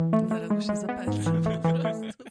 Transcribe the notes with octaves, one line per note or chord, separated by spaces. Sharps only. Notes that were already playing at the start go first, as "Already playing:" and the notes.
Already playing: E3
A3
A3
G#3
G#3
B3
G#2
E3
A3
E3
A3